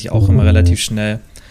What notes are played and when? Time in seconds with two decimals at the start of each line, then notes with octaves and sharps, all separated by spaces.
0.14 A2
0.21 G2
0.28 F#2
0.35 C3
0.42 F2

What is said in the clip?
ich auch immer relativ schnell.